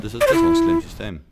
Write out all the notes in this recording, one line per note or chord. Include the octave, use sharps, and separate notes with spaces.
D5
C5
E4